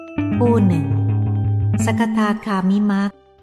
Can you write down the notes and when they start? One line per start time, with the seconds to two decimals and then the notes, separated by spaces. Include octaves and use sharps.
0.18 G#2 D4
0.32 G#2 G#3
0.46 A3
0.53 G#2 B3
0.72 G#2 C#4
0.90 G#2
1.08 G#2
1.26 G#2
1.44 G#2
1.61 G#2
1.74 G#3
1.80 G#2 A3